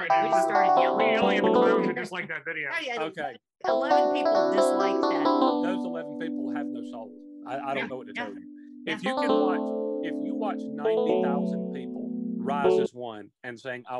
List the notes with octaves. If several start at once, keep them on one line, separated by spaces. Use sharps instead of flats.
E4 G4
E4 G4
D4 F#4
F#4
C4 E4
A3 C4
G3 B3
F#3 A3
B3
F#3 A3
F#4
C4 E4
D4 F#4
E4
D4 F#4
C4 E4
E4 G4
D4 F#4
C4 E4
C4
B3 D4
C4
D4
A3 C4
A3
B3
F#3 A3
F#3 A3